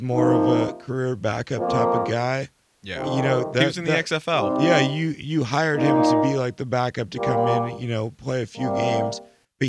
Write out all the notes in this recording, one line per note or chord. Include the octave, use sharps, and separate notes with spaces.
C3 F3 A#3 D#4
F2 F3 A#3
F2 C3 D#3
C3 G3 C4 D#4
A#2 A#3 D#4
A#2 G3 A#3
C3 G3 A#3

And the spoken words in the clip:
more of a career backup type of guy. Yeah, You know, that, he was in the that- XFL. Yeah, you you hired him to be like the backup to come in, you know, play a few games, but